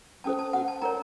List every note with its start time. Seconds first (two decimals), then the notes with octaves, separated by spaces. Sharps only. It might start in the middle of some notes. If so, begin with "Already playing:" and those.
0.24 C#4 A4 C5 A5
0.39 A5
0.53 F#5
0.68 A5
0.82 D#4 A#4 C#5 A#5